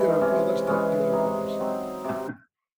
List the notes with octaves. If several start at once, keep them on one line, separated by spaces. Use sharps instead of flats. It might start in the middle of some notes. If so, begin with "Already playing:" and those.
Already playing: E3 G#3
C3 C#4
E3 G#3 C#4
C3 D#4
F#3 C4
C3